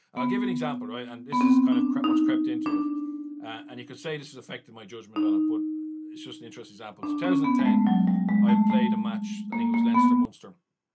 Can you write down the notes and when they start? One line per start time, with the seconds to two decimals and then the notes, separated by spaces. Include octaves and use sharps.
0.17 B3
1.32 B3
1.41 C4
1.72 D4
2.04 D#4
2.66 D4
5.16 D#4
7.03 D4
7.24 C#4
7.44 B3
7.59 G#3
7.66 A3
7.87 F#3
8.07 G3
8.29 G#3
8.49 A3
8.70 A3
9.53 A#3
9.74 A#3
9.94 B3